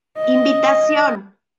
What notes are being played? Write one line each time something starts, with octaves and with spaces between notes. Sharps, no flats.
D#5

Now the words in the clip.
invitación,